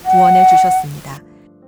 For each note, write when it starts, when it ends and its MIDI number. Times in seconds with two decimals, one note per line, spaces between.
0.06 0.78 78